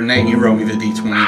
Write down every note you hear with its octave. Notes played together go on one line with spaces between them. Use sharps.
A2 F3 A#3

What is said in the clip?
Nate, you wrote me the d20